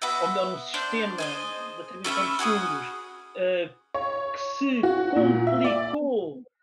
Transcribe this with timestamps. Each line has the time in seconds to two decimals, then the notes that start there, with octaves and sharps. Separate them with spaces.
0.02 B3 F#4 E5
0.74 D4 C5 G6
1.18 G#4 C5 D#5
2.04 A3 C#4 E5 B5
2.39 F#4 G#4 D6 D#6
3.94 C#5
4.83 F#4
5.16 A#2
5.47 E5
5.64 D5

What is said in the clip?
ou melhor, um sistema de atribuição de fundos uh, que se complicou